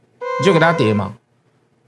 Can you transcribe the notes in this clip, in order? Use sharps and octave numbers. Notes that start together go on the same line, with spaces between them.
B4 C5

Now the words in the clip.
你就给它跌嘛。